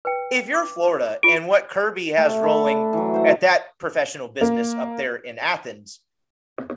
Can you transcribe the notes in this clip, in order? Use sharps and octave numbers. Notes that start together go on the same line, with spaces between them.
B4 G5
D6
F4 G#4 D7
A3
A4 B5 C#6
D4
E3 F#3
C5 F#5
A#3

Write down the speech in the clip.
if you're Florida and what Kirby has rolling at that professional business up there in Athens,